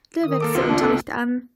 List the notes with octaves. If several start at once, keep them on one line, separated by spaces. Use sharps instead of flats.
D#3 D#6
A#3 A4 D6 D7
C#2 C3 F4
D4
C4 A4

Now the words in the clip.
der Wechselunterricht an.